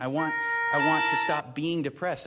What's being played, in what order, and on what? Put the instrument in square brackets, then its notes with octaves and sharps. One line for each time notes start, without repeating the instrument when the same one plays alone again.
[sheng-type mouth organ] A#4
[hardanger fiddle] E4 A5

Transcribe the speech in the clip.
I want, I want to stop being depressed.